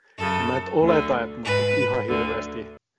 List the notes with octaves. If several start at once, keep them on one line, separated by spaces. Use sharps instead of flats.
F#2 C#3 A4
D2 D3
G#2 B4
D2 D3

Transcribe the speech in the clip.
en mä nyt oleta, että musta nyt ihan hirveästi,